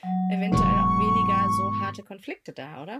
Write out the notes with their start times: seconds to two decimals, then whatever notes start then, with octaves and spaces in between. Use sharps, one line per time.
0.03 F#3
0.52 F1 G#2 B2 D#3 C#6